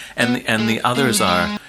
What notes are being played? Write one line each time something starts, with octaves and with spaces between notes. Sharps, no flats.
B3
G#3
A#3
G#3
F#3
G#3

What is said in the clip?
And the, and the others are